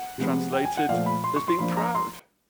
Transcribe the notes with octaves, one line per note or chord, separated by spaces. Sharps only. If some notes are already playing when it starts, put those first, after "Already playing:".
Already playing: F#5
C3 F3 G#3 B3
G5
G#5
F#5
A#2 F3 A3 F5
B5
C6
C#6
C6
F3 A#3 D4 B5
A#5
C6